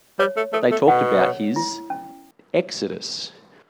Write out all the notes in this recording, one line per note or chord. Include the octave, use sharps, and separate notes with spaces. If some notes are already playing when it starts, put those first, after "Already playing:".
G3 C#5
A3
A3 A4
A3
B2 F#5
C#5
E4
C#4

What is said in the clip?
They talked about his Exodus